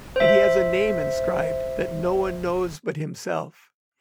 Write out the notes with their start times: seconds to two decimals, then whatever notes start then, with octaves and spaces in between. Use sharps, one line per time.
0.16 C5 E5